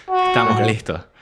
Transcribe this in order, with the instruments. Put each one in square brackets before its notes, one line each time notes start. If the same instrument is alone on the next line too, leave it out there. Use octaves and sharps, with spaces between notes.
[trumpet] F#4